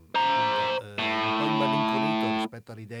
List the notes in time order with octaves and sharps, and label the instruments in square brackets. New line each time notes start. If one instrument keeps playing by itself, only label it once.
[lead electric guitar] C5 A#5
A2